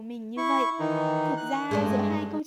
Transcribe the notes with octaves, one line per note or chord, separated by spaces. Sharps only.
E4 C#6
D#3 E3 D#4
F#6
G2 G#3 A3 D4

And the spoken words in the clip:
mình như vậy. Thực ra giữa hai câu